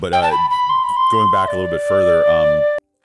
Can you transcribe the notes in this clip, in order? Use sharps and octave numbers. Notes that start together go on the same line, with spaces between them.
G5
A5
B5
B5
C6
B5
C6
E5
D5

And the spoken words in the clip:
But uh, going back a little bit further, um,